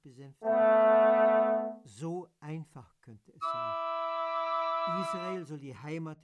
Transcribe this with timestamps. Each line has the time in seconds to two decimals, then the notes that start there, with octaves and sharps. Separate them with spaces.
0.44 A3 B3
3.43 E4 D6 E6